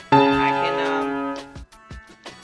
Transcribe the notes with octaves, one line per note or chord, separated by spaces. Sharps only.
C#3 A5